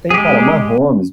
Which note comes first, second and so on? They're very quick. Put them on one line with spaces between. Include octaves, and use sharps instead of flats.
G#4 G4 G#3